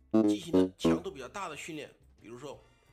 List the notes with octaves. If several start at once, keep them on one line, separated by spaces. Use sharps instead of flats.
A2
G#2
F#2
E2